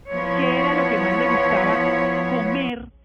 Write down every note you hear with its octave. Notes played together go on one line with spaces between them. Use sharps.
F3 B3 E4 C#5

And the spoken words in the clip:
¿qué era lo que más le gustaba comer